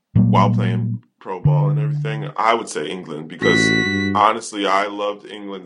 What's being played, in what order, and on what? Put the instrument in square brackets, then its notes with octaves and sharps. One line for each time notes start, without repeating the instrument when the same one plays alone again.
[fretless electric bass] A#2 F#3 G3 A#3
D3
[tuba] A1 [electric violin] F#4 B6
[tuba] G2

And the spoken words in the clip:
while playing pro ball and everything, I would say England because honestly, I loved England.